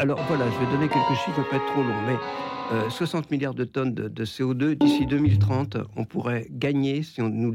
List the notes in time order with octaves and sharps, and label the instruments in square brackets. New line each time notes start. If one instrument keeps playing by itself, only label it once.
[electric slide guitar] F2 A#3 B4 [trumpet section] C4 G4 [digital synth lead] E5
[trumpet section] C#4 C#5 B5 [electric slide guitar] A#4 [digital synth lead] F5 [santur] A#5
[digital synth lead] C#4 [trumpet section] G#4
[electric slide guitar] B3 C4
[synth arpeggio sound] D4
G#2